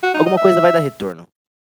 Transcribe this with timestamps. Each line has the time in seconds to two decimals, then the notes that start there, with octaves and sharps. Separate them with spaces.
0.03 F#4
0.14 D#4
0.26 D#5
0.37 E5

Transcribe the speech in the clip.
Alguma coisa vai dar retorno.